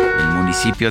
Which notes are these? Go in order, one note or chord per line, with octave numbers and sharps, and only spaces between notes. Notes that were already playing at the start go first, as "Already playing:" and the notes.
Already playing: F#4 A#4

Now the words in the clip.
en el municipio